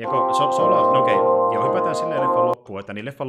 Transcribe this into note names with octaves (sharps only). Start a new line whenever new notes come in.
F3 C4 G4
A#2 G3 C4 D#4
A#2 F3 A#3
G#3 D#4 G#4
F3 C4 D#4